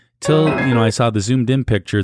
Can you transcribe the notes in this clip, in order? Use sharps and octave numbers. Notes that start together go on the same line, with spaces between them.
F#3 C#5
E1 E2 C3 C5 E5 D#7
C4 G#6 C7
A#4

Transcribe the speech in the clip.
till you know I saw the zoomed in picture.